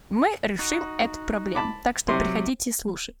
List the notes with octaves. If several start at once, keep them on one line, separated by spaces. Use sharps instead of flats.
D#4 F#4
A5 B5 D6
C3 F#3 C6